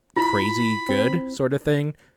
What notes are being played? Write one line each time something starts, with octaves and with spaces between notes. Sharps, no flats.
E4 F4 B5
C4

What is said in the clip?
crazy good sort of thing.